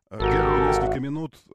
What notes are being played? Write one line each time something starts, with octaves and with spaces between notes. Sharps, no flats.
G#1 F#4 G4 A4 A#4